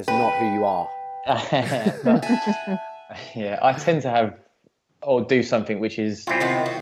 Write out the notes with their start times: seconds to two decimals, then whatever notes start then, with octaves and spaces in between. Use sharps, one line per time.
0.08 B4 G5
2.22 E5 F#5 G#5 A5
6.27 A#2 G3 C4 E4 F4
6.40 C3 D#3 B3
6.66 F#4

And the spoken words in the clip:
It's not who you are. But, yeah, I tend to have or do something which is